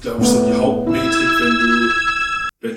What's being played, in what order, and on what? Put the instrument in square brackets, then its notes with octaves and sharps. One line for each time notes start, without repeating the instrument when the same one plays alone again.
[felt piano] A2 B3
[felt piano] E4 [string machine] E6 G#6